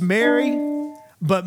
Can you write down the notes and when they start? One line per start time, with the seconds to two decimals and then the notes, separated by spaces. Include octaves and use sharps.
0.21 D4 D#5 A5 C7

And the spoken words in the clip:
merry, but